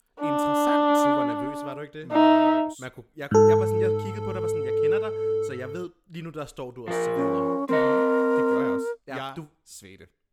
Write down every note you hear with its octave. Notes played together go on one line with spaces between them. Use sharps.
D4
D#4 E5
G#2 A4
F3 A#4
C#4
C4 A#4 D#5